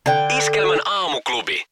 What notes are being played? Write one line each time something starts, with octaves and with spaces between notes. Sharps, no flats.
D3 G5